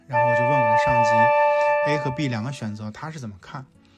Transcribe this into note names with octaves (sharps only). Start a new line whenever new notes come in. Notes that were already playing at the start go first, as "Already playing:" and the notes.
D5 A5